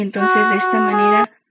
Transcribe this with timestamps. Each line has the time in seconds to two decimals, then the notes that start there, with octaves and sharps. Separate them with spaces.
0.19 F#4
0.56 F#4
0.92 G#4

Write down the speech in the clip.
entonces de esta manera